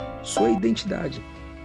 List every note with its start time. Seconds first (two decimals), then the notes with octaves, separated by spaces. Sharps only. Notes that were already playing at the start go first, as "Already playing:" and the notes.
Already playing: C4 D5 F5
0.37 E3 E5 G5